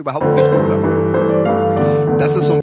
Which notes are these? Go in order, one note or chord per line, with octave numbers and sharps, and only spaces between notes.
F2 D3 A3 C5
C5
G2 E3 A3 C5
G2 E3 A3
G2 E3 A3 C5
D5
G2 E3 A3 F5
E2 D3 A3 D5
E2 D3 A3
D3 A3